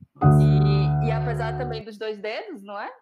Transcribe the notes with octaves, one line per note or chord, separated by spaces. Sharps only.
D2 D3 F#5 D#6